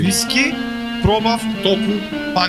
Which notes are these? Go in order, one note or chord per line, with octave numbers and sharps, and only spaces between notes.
A#3
C4
A#3
A3
A3
G3
A3
D#4
D4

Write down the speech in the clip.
виски, пробав, толку па